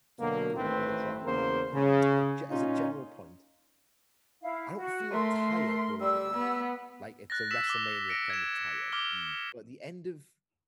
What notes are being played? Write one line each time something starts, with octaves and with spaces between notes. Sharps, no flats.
B2 D3 F#3 A#3
A1 D#3 A3 C4 B4
E2 C#3 A#3 A#4 C5
C#3
A#2 C#4 D#4 F4
E4 F5
F#4
A3 A#4 C6
G3 E6
B3
F#6 A6 A#6
E6 B6 E7
D6 G7
A#6 C#7 D7
G#6 E7
D6 F6 G7